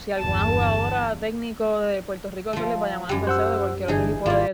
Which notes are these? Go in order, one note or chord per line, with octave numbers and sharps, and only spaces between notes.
G1 E2 A5
F3 A3
F#2 G3
C5 F#5 E6
G1 E3 D4 D#4 G#4
G#1 A#3 E4 F4 D5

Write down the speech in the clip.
si alguna jugadora técnico de Puerto Rico solo el Bayamón FC o de cualquier otro equipo de,